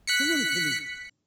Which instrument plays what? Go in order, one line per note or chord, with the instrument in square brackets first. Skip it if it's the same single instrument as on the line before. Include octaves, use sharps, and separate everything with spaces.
[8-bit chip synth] F#6 B6 C#7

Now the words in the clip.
ثم متفلي